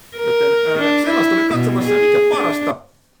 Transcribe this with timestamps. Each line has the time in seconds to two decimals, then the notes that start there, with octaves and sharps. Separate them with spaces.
0.15 A#4
0.78 D4
1.09 E4
1.54 B2
1.84 G#4
2.36 D4